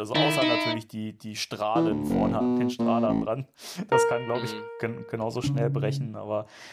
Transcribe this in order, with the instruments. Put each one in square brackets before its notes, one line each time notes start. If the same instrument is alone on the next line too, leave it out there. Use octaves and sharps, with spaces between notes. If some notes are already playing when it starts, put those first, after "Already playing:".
[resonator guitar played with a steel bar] D#3 [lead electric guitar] E4
[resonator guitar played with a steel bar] D#4
[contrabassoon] E3
D2
F#1
B2
A#2
A1
[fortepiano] A#4
[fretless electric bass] C#3 C#4 D4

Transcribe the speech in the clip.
Also außer natürlich die, die Strahlen vorne an den Strahlern dran. Das kann, glaube ich, Mhm. gen genauso schnell brechen. Aber